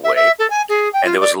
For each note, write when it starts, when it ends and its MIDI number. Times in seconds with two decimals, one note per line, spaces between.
0.03 0.14 76
0.15 0.31 76
0.39 0.47 69
0.50 0.62 80
0.69 0.89 68
0.93 1.02 79
1.05 1.14 65
1.20 1.30 74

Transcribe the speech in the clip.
way. And there was a